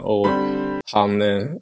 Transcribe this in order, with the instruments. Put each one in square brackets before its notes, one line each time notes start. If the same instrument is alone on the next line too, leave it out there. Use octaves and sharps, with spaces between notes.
[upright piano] D3 G3 C4 B5